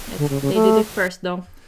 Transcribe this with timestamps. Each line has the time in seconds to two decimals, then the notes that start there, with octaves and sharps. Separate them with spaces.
0.18 D3
0.30 C#3
0.42 C#3
0.54 A3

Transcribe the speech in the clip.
Et they did it first though.